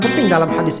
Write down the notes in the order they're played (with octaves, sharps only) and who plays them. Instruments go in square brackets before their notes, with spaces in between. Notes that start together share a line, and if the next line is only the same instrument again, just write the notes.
[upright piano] B2 [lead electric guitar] C4
[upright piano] G#3 B3 E4